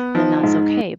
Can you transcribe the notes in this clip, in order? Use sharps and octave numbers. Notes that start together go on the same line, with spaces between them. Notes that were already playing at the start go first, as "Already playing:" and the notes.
Already playing: B3
F3 D#4
G#2 D#4